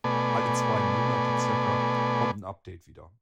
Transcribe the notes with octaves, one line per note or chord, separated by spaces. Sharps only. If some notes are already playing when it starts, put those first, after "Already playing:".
B2 A3 B4 D5 G#5